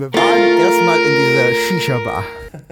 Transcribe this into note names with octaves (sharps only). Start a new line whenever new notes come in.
A3 F4 A#4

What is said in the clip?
Wir waren erstmal in dieser Shisha-Bar.